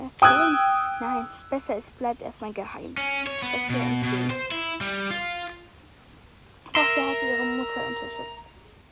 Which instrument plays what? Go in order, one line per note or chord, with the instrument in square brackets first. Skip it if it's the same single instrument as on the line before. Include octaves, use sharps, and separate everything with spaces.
[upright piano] G5 D#6 E6 F#6 G#6
[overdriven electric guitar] C#4
C#5
B3
B2
B2
C5
E4
G3
F4
[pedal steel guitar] A#4 E5 C6 [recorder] A#5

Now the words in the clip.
erzählen? Nein, besser es bleibt erstmal geheim, dass wir uns sehen. Doch sie hatte ihre Mutter unterschätzt.